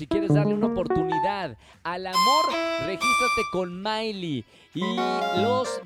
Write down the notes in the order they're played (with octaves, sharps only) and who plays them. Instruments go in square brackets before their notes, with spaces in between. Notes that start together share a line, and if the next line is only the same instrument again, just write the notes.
[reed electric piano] E4
D3
G#3
A#3
F#4
A5
[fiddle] C6
E4
D6
[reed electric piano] F#3 [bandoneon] B5 C6
[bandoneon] G#3 C#4 [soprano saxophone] F#4
[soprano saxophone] F5
[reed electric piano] G#2
[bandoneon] A#3 [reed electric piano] A#4 C5 D5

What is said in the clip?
y quieres darle una oportunidad al amor, regístrate con Miley. Y los,